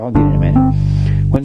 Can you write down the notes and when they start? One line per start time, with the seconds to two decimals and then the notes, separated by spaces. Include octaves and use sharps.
0.15 G1 G2 D3 D4
0.56 C4